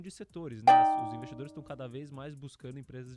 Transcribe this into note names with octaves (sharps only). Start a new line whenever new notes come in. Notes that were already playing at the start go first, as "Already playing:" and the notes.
D#4 D5 G5